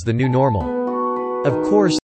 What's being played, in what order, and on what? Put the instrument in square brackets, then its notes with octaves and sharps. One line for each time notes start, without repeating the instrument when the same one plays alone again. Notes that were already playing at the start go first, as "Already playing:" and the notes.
[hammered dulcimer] A5
B3
F#4
B4
D#3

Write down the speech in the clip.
the new normal. Of course,